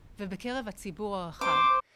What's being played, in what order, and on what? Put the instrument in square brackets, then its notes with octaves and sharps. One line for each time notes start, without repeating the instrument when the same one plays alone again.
[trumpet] C5 [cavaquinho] D6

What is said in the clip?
ובקרב הציבור הרחב.